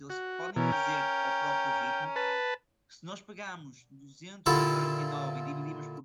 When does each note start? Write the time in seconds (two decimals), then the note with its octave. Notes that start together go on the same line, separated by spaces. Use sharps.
0.10 F#4
0.56 B2 E3 C#4 A#4
0.72 G5
2.16 B4 A5
4.46 A#2 D3 E4 F4 G4 A4